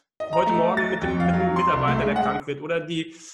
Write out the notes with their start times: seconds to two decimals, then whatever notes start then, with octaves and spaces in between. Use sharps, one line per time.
0.20 D#5
0.33 A#5
0.47 A3
0.77 A6
1.01 F2
1.20 F5
1.33 F#3
1.56 C6
1.73 C2
1.88 A3
2.01 G#3
2.16 F#5